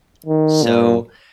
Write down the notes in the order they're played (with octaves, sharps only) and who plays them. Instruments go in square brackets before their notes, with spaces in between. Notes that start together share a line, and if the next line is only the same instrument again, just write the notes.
[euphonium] D#3
A#2